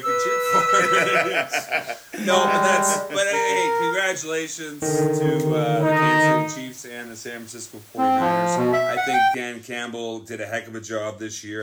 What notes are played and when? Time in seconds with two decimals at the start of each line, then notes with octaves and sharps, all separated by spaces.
0.04 B4 E6
2.29 G3 G#3
3.33 A#4
4.82 D3 D#3
5.82 D#4 D#5
7.98 C4
8.20 F3
8.57 B2
8.73 E5
8.97 F#5
9.13 G5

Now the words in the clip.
can cheer for. no, but that's but hey, congratulations to uh, the Kansas City Chiefs and the San Francisco 49ers. I think Dan Campbell did a heck of a job this year.